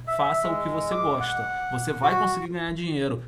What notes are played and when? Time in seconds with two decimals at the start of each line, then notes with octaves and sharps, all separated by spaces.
0.07 E5
0.43 G#3
0.92 D6
1.20 F#5
2.03 F#4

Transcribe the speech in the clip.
Faça o que você gosta. Você vai conseguir ganhar dinheiro.